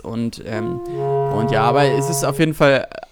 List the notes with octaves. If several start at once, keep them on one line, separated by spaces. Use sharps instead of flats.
F4
C#3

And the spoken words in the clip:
Und, ähm, und ja, aber es ist auf jeden Fall